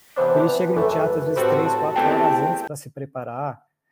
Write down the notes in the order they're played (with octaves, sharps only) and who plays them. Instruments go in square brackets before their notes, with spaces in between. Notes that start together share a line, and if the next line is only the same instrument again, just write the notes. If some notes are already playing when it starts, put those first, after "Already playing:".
[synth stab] C3 E3 B3 D4 [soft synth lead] C5
[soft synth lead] C5
B4
[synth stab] F#2 E3 A3 [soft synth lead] A4
[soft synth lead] B4
[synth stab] A2 G3 C4 F#4 A4 [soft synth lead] C5
[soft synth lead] A5
[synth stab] E2 C3 E3 A3 C4 [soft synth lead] G5
[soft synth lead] A5
G5